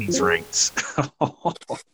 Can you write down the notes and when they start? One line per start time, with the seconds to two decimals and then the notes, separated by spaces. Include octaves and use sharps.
0.08 F3
0.14 C4
0.19 G#4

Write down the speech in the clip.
he's ranked.